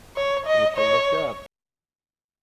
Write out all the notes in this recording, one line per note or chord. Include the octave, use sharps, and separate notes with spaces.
C#5
D#5
C#5